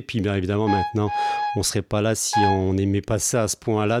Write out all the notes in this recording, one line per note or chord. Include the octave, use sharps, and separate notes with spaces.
G#5
G#5
G#5